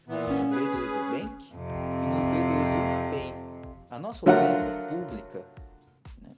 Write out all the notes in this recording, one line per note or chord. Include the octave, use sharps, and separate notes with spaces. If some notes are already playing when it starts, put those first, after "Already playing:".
A#2 E3 B3
C#4
G#4 B4
F2 C3
D3 F#3 A3 F4 A#4 F#5